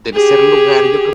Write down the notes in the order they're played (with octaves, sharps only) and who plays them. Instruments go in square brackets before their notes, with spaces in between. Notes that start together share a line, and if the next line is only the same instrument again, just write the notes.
[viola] G4 G#4